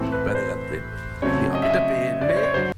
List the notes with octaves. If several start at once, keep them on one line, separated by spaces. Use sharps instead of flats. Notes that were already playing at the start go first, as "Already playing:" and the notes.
Already playing: A2 E3 A3 C4
B4
C5
C#3 F#3 A3 C4 C#5
D#5
E5
D#5
D5
C#5
C5
C#5
D3 F#3 C5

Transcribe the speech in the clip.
වැදගත් වෙන්නේ. අපිට පේන්නේ